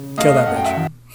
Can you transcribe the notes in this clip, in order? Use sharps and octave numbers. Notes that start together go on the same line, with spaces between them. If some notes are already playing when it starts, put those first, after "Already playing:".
Already playing: C#3
A3 D#5 F5
F#2 F#5
G5
E5 F#5